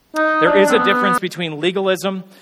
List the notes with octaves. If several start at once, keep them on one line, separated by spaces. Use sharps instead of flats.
D#4
D4
C4
B3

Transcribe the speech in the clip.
There is a difference between legalism